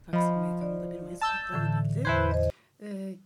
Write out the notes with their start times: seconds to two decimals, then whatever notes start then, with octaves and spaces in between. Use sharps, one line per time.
0.13 F3 D#5 B5
0.61 D5
1.21 A5 E6 G6
1.53 A2 D3 E3
2.05 E2 E4 B4 C5 G#6
2.31 C5 D#5